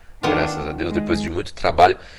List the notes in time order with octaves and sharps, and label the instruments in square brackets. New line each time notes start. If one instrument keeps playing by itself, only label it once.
[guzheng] D#3 B3 F4 [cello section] D4
[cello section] G#3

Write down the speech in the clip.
Graças a Deus, depois de muito trabalho,